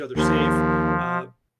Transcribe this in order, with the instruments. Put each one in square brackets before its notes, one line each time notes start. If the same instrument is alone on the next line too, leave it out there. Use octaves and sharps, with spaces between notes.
[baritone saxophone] D#2 [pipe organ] F3